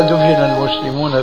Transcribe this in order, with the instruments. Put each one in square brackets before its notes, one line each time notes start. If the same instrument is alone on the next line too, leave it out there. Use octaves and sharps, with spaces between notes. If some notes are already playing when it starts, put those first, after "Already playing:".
Already playing: [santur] D#4 G#4 D#5 [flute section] G#5
[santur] D#4 G#4 D#5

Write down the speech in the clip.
دفن المسلمون